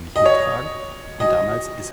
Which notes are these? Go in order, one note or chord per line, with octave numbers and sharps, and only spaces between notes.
D#5
C#5
D#5